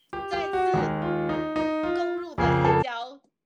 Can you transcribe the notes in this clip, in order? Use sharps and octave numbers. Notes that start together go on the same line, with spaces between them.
G4
G4
F#4
D#2 D#3 G#3
F4
D#4
D#4
F4
F2 C#3 F3 A#3 G#4
A4